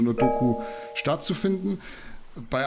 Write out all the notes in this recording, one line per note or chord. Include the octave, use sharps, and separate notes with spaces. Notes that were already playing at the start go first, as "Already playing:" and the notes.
A#4 D5 D#5 G#5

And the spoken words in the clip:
einer Doku stattzufinden. Bei